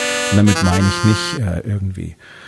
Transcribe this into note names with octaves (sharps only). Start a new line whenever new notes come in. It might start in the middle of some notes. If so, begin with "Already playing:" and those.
Already playing: B3 D4
B3
E3
F3
A3
F3